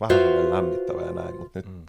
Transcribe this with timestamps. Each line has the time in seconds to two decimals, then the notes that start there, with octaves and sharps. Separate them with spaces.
0.10 F4 F#4 B4 C5 E5 F5